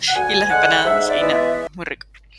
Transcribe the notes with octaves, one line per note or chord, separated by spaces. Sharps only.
F#5
D2 G#5
D3 G#3 F#5
G#2 E5
D5
E3 G#3 B3
E5